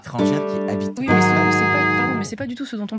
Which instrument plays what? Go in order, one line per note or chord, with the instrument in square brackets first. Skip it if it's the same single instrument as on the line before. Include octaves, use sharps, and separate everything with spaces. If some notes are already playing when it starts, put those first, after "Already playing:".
[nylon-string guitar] G3 A3 D4
[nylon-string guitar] G#2 D#3 F#3 [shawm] G#4